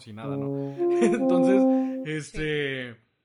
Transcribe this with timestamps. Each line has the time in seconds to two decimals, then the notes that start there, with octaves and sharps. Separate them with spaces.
0.23 C#3
0.78 F4
1.19 C4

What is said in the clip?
si nada, ¿no? Entonces, este.